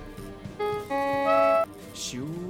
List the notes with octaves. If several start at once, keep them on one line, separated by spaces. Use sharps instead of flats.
G#4
C#4
E5